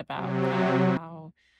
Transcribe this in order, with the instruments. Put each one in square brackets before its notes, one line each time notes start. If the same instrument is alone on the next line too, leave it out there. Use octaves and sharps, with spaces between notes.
[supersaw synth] C3 F#3